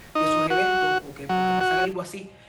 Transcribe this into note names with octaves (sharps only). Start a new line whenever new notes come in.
D#4
F#4
F#3
F#4